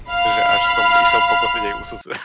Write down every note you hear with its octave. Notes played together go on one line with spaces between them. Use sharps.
F5 B5 F6